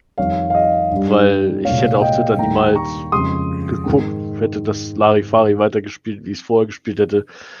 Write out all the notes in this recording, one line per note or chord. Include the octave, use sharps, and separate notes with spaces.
F2 D#3 G3 C#5 F5
F5
D#5
G2 G3
C2 A#2 G#3 C#5 F5
D#5 G5
D#2 D#3 G3 G5 A#5
A#5 C#6
F2 C#3 G#3 C6 D#6
G#2 D#3 G#3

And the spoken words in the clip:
Weil ich hätte auf Twitter niemals geguckt, hätte das Larifari weitergespielt, wie ich es vorher gespielt hätte